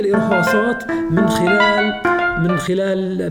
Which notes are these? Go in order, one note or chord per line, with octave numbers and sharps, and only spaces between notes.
A3
F5
C5
E4
A3
F5
B5
F#5
F4
F5
D5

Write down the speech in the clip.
الإرهاصات من خلال من خلال